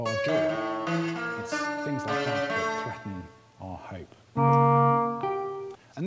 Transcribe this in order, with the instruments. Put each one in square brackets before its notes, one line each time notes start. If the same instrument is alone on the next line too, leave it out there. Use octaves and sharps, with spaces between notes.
[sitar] C#5
D#3
A2
E3
A#3
D4
C#3
A3
[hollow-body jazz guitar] C#3 [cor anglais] A#3
[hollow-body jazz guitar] G4